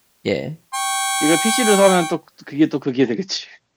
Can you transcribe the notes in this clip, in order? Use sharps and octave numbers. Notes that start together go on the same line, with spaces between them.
G5 C#6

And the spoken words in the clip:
예. 이걸 PC로 사면 또 그게 또 그게 되겠지.